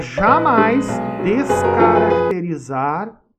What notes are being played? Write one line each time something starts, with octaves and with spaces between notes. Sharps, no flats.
D5
A#1 B4 D#5
G#3
B1
F#3
F#1 G#4 B4
F#4 A#4
F3 F4 G#4
G#4 B4
G#4 B4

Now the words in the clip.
jamais descaracterizar